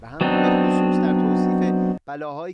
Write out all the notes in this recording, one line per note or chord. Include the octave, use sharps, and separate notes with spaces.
F#3 B3 C4 D4 D#4